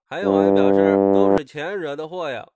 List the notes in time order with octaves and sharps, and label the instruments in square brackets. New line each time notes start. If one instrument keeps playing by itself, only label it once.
[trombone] G2